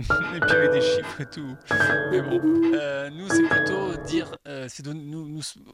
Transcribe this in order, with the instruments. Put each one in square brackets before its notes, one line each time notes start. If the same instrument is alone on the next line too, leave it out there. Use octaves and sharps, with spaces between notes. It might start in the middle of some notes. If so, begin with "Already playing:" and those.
[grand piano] F6
F#6
[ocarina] B4 [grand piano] G6
[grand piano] G#6
G6
G#6
[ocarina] F#4
F4
D#4
E4
[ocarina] E4 [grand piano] G#6
[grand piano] G#6
[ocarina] E4